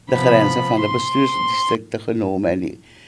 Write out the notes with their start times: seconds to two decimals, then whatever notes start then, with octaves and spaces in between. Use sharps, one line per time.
0.10 C3 F3 B3 B5
0.80 C6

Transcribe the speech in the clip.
de grenzen van de bestuursdistricten genomen en die